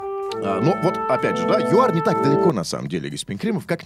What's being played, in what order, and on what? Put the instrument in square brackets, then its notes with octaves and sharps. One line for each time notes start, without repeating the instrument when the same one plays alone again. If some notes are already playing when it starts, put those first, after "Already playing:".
Already playing: [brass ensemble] G4
A2 G3 A4
B2 A3
A2 G3